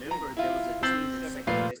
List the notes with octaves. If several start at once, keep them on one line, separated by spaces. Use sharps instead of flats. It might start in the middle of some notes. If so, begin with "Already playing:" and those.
A#5
E4 F4
C4 E6 G6 A6 C7 F#7
F1 A#2 F4 B4 C7